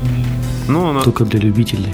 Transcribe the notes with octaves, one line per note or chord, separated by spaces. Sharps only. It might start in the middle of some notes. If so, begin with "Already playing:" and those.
Already playing: B2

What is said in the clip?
Ну, она Только для любителей.